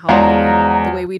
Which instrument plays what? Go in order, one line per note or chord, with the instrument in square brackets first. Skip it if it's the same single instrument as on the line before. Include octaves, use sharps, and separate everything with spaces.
[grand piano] E2 [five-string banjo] F3 F#3 F4 [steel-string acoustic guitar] G#3 D4 [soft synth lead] A#5